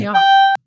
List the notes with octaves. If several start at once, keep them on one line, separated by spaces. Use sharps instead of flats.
G5